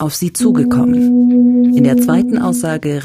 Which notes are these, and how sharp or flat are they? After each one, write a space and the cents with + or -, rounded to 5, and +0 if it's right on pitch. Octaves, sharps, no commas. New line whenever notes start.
B3 -15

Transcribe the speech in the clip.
auf sie zugekommen. In der zweiten Aussage